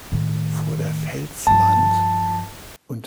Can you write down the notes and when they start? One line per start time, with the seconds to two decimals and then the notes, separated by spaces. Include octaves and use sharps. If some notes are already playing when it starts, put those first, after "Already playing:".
0.12 A2 D#3
1.47 G2 F3 A5